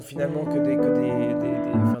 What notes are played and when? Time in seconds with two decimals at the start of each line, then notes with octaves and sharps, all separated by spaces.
0.16 E3
0.46 D4
0.79 B3
1.09 D4
1.41 E4
1.73 A2